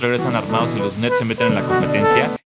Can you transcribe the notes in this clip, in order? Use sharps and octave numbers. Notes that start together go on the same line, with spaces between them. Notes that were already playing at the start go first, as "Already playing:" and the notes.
E3 F#4
D3
B2 A4
E3
B4
B4
B4
D3
B2
B2 F#4
D3
D4
D4 A4
B3
A3